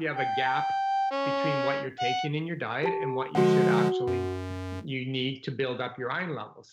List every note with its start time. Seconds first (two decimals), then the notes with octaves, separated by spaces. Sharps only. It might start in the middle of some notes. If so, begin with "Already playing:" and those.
0.15 G5
1.12 C#4
1.99 F#5
2.83 G4 A5
3.35 D3 F3 G#3 F#4 F#5
4.07 F#2